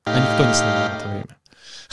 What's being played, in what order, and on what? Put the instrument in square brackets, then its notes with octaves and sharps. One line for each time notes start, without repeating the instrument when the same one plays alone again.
[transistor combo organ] A2 D#4 G4 F5